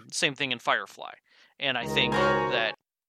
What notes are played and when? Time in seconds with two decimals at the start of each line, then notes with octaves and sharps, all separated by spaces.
1.82 C#2 D#3 A#5
2.12 F#4 A#4 C5 C#5 G#5